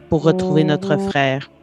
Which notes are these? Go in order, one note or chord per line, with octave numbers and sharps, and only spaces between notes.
F#3
G3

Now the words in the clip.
pour retrouver notre frère.